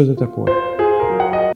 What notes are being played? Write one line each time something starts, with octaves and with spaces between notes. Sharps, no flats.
F4
F4 C5
F4 G#4
A#4
F#3
F#5
D#5